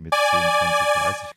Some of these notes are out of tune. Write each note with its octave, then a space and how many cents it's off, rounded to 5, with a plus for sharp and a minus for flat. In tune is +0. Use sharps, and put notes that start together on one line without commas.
D5 +0 G#5 +0